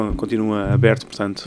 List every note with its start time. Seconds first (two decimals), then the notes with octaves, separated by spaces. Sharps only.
0.10 C#4 D#4
0.64 G#2 C3